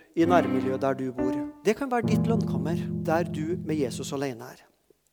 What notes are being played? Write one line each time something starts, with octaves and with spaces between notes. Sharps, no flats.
G2 C4
D4
F#2 A#2 E3 G#3 F4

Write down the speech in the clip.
i nærmiljøet der du bor. Det kan være ditt lønnkammer, der du med Jesus alene er.